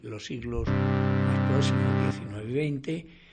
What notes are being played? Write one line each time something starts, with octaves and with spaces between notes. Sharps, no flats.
G2 C3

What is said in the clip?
los siglos más próximos, 19 y 20,